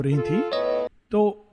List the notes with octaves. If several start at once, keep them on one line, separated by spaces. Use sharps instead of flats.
F4 A4
A2 B3 B4 C#5 D#5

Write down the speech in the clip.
रही थी तो